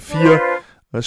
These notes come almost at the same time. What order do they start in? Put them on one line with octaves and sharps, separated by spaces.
D4 B4 C5 F4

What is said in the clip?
4. Es